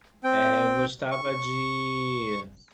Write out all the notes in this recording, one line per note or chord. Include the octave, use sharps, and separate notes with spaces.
C4 G5
C#6